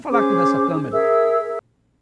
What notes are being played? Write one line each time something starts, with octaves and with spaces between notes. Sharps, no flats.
C#4 G#4 C5 D6
G#4 A#4 E5 E6